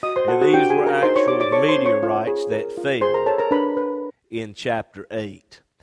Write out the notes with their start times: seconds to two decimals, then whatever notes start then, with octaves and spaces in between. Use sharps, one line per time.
0.03 F#4 D#5 D#6
0.16 C5 C6
0.28 F#4 A4 F#5
0.41 F#4 F#5
0.53 D4 G4 G5
0.70 G#4 G#5
0.78 F#4
0.86 A#4 A#5
1.03 D#4 C5 C6
1.16 C#5 C#6
1.28 G4 D5 D6
1.40 D5 D6
1.52 A4 C#5 C#6
1.69 C5 C6
1.78 C#4
1.86 C#5 C#6
2.03 F4
2.27 G#4
2.52 A#4
2.77 F4
3.01 G#4 C5 C6
3.14 A#4 A#5
3.26 A4 C#5 A5
3.38 A#4 A#5
3.51 D4 B4 B5
3.77 B4